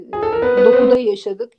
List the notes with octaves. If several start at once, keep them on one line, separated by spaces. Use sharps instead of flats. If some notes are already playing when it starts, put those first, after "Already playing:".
G#4
A4
A#4
B3 B4
B3 B4
C4 C5